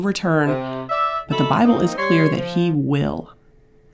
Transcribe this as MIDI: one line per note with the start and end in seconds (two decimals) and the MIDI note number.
0.46 0.82 48
0.89 1.18 74
0.89 1.18 76
1.30 1.54 63
1.30 1.54 66
1.30 1.54 69
1.30 1.54 76
1.30 1.54 81
1.30 1.54 83
1.63 1.96 58
1.63 1.96 60
1.63 1.96 63
1.97 2.30 55
1.97 2.30 73
1.97 2.30 84
2.36 2.71 53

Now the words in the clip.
return, but the Bible is clear that He will.